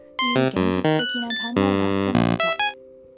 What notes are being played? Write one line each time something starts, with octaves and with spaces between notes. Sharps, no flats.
C6
C3
F#2
D#3
F#6
A6
G2
A#1
E5
G#5